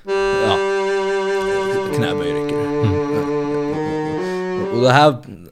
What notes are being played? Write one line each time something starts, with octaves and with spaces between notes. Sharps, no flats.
G3
D3
D#3
F#3
G3